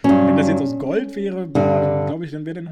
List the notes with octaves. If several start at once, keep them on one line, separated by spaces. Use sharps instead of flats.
G2 F#3 C#4
G2 D3 G3